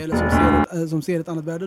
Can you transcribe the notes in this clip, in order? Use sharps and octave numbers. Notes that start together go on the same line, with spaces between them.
E1 G#3
D2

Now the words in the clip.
eller som ser, ett, äh, som ser ett annat värde.